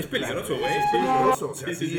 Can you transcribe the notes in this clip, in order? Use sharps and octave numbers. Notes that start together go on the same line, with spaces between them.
G#5
C4 G4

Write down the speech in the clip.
Es peligroso, güey. Es, Sí. peligroso, o sea, Sí, sí, sí, sí.